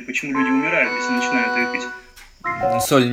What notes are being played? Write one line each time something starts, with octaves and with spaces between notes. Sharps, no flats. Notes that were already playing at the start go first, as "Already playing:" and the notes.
A4 C6 G#6
B3 F#4 F#6 C#7
F4 E6 A#6 C7
C#5 F#5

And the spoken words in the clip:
почему люди умирают, если начинают ее пить? Соль